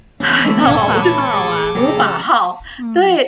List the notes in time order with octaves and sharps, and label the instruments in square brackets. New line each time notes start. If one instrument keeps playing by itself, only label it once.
[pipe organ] D3 E4 [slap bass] E3 B3 [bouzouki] C#4
[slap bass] A1 A#2 [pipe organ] A4 G#5 C#6
[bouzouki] E4 B4 C#5 [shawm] D6
[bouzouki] G4 G#4
[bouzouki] C#3 C#4 G4 [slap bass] F#3 [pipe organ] A4 A#5